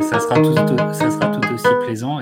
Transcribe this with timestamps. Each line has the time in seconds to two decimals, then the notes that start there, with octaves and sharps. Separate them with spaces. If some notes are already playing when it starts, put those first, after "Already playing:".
Already playing: D#4
0.14 A#3
0.35 D#3
0.57 G#3
0.78 G#3
1.00 D#4
1.22 G#3
1.42 G#4
1.64 B3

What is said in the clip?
ça, sera tout, aussi plaisant.